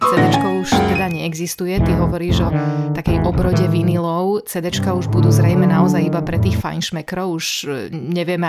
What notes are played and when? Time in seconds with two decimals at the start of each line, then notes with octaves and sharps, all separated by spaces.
0.01 B4 C6 C#6 D#6 E6
0.17 A1 D3 E3 F#5 A#6
0.33 C#4 G#5
0.72 C#2 F#2 C#3 F#5 G5
0.95 D#7
1.77 B1 E2 G#2 E3
2.29 C2 F2 A2
2.48 D3 D#3
3.07 G#1 E2 D3 E3
3.32 F#1 B1 F2
3.52 A2 D#3 E3 G#3
4.70 G2 C3
5.09 A2 D3
5.51 D3 F#3
5.95 D#3
6.30 F2 A2 G3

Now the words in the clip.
CD už teda neexistuje, ty hovoríš o takej obrode vinilov, CD už budú zrejme naozaj iba pre tých fajnšmekrov, už e, nevieme